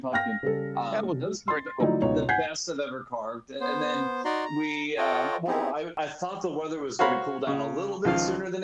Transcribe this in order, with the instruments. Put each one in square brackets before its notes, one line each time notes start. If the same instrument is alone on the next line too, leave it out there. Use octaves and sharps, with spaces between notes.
[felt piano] F5 G5 F6 A#6
C#3 G3 A4
C6 A6
D3 F3 F#3 A3 D#4 E4
C#2 B2 D#4 C#5
F#5 G#5 G6 G#6 B6 C7
[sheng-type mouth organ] B3 C5
D#4 F#4 D5 A#5 C6
A#5
F4 A4 C#5 D#5 F#5 G5
B3 C4 D#4 E4 G4 G#4
[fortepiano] F#4 C5 C#5 F5 A#5 B5
C#3
C#2 D#3 F3 F4 F5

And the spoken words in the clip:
pumpkin. Um, That was that was the, cool. the best I've ever carved. And then we, um, well, I, I thought the weather was going to cool down a little bit sooner than